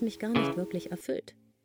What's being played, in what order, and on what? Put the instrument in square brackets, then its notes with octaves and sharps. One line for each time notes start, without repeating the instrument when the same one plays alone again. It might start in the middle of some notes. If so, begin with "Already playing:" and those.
Already playing: [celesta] E4 G#4
[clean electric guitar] C#3 E3 [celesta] E4 G#4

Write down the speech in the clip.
mich gar nicht wirklich erfüllt.